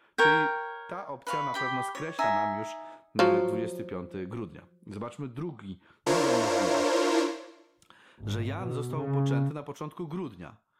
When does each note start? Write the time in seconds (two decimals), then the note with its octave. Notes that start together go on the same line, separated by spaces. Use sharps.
0.18 A#4 C#5 G5
1.27 B4 F5 C#6
1.54 G4 G5 B5
1.95 C#5
2.19 D#4 E5 G#5
3.19 F3 F#3
6.06 D4 E4 F4 A#4 C5 C#5
8.19 G#1
8.61 B2
8.96 C#3